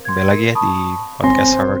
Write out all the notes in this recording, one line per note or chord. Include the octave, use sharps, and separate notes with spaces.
C6 G#6
A#4
A5 B5 C#6 D#6
C#5 G#5 A#6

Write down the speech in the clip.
kembali lagi ya di podcast horror